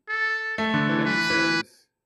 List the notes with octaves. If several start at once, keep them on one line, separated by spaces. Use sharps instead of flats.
A4
A3 A4
D3
E3
E3 B4
E3